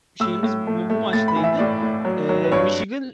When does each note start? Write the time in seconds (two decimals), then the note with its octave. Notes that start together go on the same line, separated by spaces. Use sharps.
0.20 A2 E6
0.43 A2
0.67 A3
0.90 A3
1.13 A2 A6
1.28 B5
1.36 E3
1.43 E5
1.59 A2 D5
1.82 A2
2.05 F#3
2.29 F#3
2.44 B4
2.52 G2 C#5